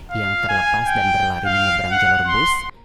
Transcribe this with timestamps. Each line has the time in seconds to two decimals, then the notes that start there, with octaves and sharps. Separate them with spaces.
0.11 F5
0.49 G#5
0.84 G5
1.46 F5
1.91 F#5
2.27 C6